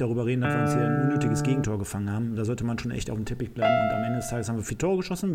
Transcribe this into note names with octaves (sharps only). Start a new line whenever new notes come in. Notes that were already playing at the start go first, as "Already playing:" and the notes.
D3
E5 F5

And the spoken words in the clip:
darüber reden, dass wir uns hier ein unnötiges Gegentor gefangen haben. Da sollte man schon echt auf dem Teppich bleiben. Und am Ende des Tages haben wir vier Tore geschossen.